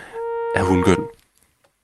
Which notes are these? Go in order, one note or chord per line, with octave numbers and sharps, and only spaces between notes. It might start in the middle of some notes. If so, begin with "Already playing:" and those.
A#4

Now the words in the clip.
er hundgøn.